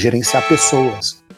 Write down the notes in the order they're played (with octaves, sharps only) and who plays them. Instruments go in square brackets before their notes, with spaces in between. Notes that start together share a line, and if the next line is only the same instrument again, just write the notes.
[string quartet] A4 C#5 E5 G5 C#6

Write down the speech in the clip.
gerenciar pessoas,